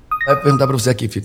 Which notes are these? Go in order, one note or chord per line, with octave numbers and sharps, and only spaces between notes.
D#6
A#6
D#6